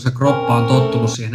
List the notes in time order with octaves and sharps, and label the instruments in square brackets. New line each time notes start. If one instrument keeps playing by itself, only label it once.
[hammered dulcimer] C4 C#4 G#5 [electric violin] A#4
[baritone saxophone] A3